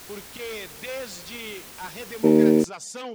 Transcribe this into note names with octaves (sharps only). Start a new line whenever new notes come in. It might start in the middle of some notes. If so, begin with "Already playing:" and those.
D#2